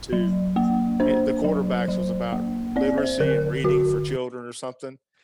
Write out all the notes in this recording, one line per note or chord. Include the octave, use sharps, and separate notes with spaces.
F#3
A#3
D4 C5
F#3
F#3
A#3
C4 D5
C5
D3 A#4
D3 F#4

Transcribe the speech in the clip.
too. It, the quarterbacks was about literacy and reading for children or something.